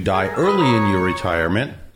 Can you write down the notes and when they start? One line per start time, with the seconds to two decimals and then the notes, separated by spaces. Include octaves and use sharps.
0.12 G#4
0.21 A#4
0.34 E6
0.40 B4
0.47 D#6
0.60 C#5 A#5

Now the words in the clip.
die early in your retirement,